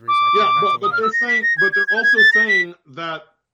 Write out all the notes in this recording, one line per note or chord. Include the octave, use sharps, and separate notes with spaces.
D6
D#6
F6
E6
A#6
B6
A#6
G#6
G#6
G#6
G6
G#6
A6
A#6
B6